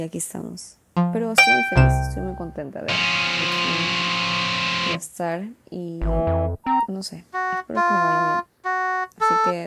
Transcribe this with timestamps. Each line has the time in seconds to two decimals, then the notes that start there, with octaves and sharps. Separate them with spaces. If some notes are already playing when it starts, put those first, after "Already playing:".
0.97 F3
1.38 G5
1.76 C2 C3 E7
2.90 F3 C#4
6.02 G#1 E3
6.27 F2
6.66 C4 A#5
7.34 F#4
7.76 F4
8.65 F#4
9.21 A4